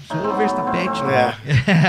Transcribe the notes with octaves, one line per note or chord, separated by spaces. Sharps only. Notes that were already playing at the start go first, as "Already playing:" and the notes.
A2 D#4
C4
F#3 B3
F#3 B3
B3
A2 C4
A2 C4
F#3 B3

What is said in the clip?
Sou Verstappen. É.